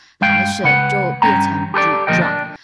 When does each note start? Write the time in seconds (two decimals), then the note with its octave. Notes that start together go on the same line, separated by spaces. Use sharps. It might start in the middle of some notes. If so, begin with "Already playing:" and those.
0.21 G2 G#3 F5 G5
0.64 C#2 C#3 B4 F#5
1.22 G2 F#3 C#4 G5 A#5
1.74 G4 A4 B4 D5
2.07 D2 A#2 F3 A#4 D#5 G5
2.22 D4